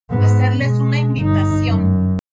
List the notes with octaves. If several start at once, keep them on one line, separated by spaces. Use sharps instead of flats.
G#2 B3
B2 G#3
G1 D#4
F#2